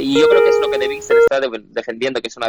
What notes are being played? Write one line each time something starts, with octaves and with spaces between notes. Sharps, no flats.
A#4
G#4
A#4